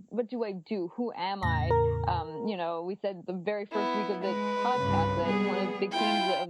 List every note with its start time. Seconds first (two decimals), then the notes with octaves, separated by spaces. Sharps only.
1.43 E2 A2 C#3 A#6
1.70 A#4
3.71 B3 E4
4.24 G#3 B4
4.80 C2 G2 C#3
5.25 G3 B3 G#4
5.92 E4 F4 G5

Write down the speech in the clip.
what do I do? Who am I? Um, you know, we said the very first week of this podcast that one of the big themes of